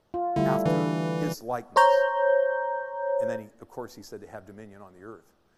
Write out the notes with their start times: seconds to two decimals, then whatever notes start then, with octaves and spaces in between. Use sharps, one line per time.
0.14 F4
0.36 D3 G3 A3 E4
0.66 D3 E3 B4
1.76 C5 C#5 A#5 G6